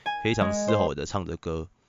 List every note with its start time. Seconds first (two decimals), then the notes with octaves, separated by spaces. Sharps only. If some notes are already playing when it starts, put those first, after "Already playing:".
0.06 G#5
0.41 G#3
0.68 C5